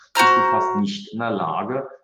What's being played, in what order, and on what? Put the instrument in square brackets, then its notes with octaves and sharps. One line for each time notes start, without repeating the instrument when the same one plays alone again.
[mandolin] F#4 C5 A#5 F6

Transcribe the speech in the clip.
bist du fast nicht in der Lage,